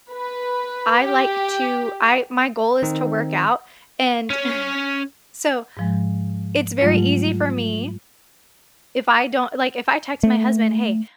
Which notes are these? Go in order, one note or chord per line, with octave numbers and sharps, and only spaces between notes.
B4
G4
D#3 C4 D#4
C#4 C#5
G#2 F3 G#3
G#2 F#3 G#3 A3 F4
A3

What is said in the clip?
I like to I my goal is to work out and so it's very easy for me if I don't like if I text my husband, "Hey,